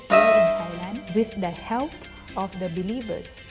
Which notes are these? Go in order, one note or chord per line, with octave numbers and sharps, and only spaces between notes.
G2 D#5 E5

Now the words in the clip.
here in Thailand, with the help of the believers